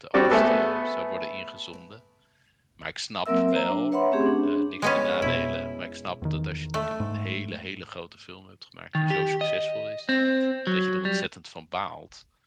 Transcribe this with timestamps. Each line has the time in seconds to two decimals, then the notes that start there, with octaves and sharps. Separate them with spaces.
0.14 G3 C4 F#4 G4 D5
0.31 A3 B3 G#4 A4 B4
3.26 F#3 A#3 C4 A#4 E5 E6
3.52 C5 A#5
3.70 D4
3.92 B4 C#5 E5 F#5 B5 C6
4.12 A3 C4 C#4 G4 G#4
4.26 D4
4.82 G#3 B3 C#4
5.22 F1 B2 E4
6.22 E2 D#3
6.74 A3
7.00 G#2
8.95 D#3
9.10 G4
9.41 D#5
10.09 C4
10.67 F#3
11.05 G3